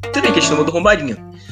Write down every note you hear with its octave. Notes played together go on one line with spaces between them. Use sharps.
A#3
C#4
A#3 C#4 D4
E3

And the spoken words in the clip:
Tudo bem que a gente tomou do Romarinho.